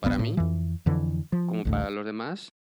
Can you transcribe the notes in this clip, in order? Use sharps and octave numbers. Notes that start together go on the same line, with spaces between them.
E1 A#1 B3
A2
F2 E3
F2 D3 E3
F3
A1 D2 A2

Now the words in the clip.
para mí como para los demás,